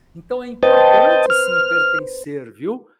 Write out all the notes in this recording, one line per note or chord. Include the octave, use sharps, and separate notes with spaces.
B4 C5 D#5 G5 A5
F6